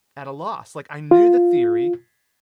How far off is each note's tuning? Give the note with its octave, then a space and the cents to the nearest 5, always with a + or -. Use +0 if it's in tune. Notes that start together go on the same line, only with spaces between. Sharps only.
F4 +0